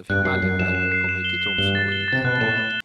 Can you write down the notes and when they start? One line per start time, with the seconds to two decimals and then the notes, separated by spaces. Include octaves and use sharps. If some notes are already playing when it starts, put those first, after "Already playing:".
0.09 G2 F#6
0.25 F#2 C7
0.42 F#2 C7
0.59 F#2 E7
0.75 E7
0.92 C7
1.09 E7
1.24 G7
1.41 G7
1.58 G2 G7
1.75 A6
1.92 G7
2.08 C3 A6
2.24 B2 F#6
2.40 A2 E7
2.58 G7